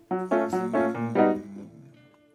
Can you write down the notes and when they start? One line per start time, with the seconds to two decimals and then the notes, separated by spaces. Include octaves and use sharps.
0.11 F#3
0.31 A3 C#4 F4
0.53 F#3
0.73 A3 C#4 F4
0.95 A#2
1.15 G3 B3 D#4 F#4